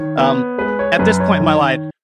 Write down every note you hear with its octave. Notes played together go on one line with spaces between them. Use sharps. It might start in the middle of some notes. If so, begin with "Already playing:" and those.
Already playing: D#3 C#5
B3
G#3 B4
C#5
F#2 B4
C#5
D#3